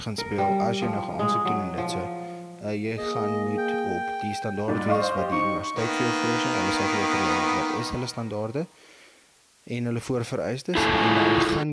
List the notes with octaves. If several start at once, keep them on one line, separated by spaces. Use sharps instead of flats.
A#4
G3
F3
G#3
F#3
F3
A#3 G#4 D#5
G5
G#2 G3 D5
D#5 F5 C#6
C5
G4
D#4 C#6
D#3 A#3 B3
E4 F4 A4 C5 G#5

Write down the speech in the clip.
gaan speel, as jy nou 'n aansoek doen en dit so, uh, jy gaan moet op die standaard wees wat die universiteit vir jou voorsien. Hulle sal vir jou verduidelik wat is hulle standaarde. en hulle voorvereistes en dan gaan